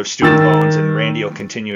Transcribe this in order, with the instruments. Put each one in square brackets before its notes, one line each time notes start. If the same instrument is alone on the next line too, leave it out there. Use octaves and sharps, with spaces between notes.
[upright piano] D#3 E6 A6